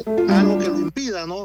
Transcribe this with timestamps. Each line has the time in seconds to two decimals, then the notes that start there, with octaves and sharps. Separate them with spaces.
0.07 A3
0.18 F4
0.28 G3
0.39 D4